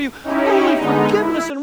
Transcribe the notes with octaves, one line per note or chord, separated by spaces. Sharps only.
C#4 D#4 E4 G4
D3 G#3 B3 D#4
E4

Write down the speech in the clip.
you, only forgiveness and